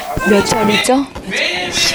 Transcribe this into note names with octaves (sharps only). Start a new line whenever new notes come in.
C5
A#4
A2 A4